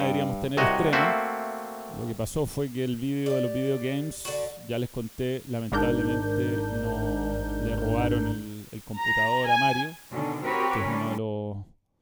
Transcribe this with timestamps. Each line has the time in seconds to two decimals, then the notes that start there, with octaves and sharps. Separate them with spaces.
0.01 G2
0.57 C2 C3 F#4 C#5 D#5
0.93 A3 A#3 C4 F#4 E5
3.26 G4 D5
4.25 D3 F#4
5.72 G#1 G#2 D4 A#4 G6
9.01 A#5
9.48 G#5
10.11 B2 D3 D#3 C#4
10.44 C4 F#4 G4 A#4 B4 C#5
10.85 D3 G3 C#4